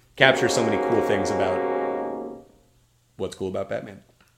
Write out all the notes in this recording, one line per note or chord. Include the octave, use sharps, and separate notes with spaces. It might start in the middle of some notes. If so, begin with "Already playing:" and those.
D#2 G#2 B2 A#3 C#4 F#4